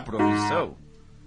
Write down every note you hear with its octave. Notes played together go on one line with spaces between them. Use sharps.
G#2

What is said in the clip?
profissão.